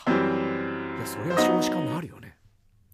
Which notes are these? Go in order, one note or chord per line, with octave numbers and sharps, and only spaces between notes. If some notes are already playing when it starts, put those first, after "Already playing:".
F#2 E3 G3 C4 C5
C5
F#3 B3 D#4 D#5